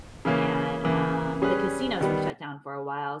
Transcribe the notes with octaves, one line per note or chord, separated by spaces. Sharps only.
C#3 E3 A#3 C#4
C#3 E3 A#3
G3 C#4 G#4 B4
D#3 G3 B3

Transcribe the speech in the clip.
and um, the casinos were shut down for a while.